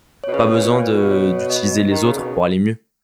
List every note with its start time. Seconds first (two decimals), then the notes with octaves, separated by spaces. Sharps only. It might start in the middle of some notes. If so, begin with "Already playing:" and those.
0.24 B2 C#5
0.33 C#3 B4
0.44 B2
0.52 A#2
0.62 B2
0.73 A#2
0.92 B2
1.11 C#5
1.50 D#5
1.89 D#3
2.03 C#3
2.18 B2